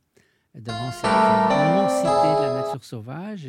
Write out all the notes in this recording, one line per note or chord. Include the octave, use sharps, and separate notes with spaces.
F4
G3 A3 G4 A#4 B4
C4 D5
E4 G#4